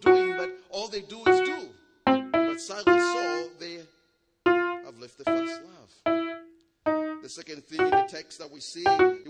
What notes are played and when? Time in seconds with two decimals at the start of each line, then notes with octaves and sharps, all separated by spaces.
0.06 F#4
1.26 F#4
2.07 C4
2.34 E4
2.87 F4
4.46 F4
5.27 E4
6.06 E4
6.86 D#4
7.79 F#4
7.92 G4
8.86 G4
8.99 F#4